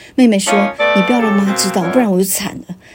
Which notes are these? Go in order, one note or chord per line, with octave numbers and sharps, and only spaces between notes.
A3 A#3 C#4 D#4 F4
A3 B3 A4 D5
C#3 F#3 G4 A4
B2 A#3 C4
F2 D3 E3 A#4 C#5